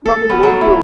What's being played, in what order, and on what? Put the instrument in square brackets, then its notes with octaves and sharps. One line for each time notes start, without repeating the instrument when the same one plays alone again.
[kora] A4
B3 C#4 A4
F#3
E4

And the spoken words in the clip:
Lá no Globo eu